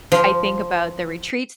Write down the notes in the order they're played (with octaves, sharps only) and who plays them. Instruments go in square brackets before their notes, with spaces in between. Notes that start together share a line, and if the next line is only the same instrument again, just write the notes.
[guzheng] F3